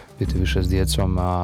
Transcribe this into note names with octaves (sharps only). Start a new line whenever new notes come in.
C2 D#3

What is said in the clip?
biti više s djecom, a,